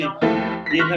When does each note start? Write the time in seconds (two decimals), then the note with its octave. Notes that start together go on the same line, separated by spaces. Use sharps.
0.22 D#2 F3 A3 E4 A4
0.66 A#6 B6
0.79 C6 C#6 F6 F#6 A#6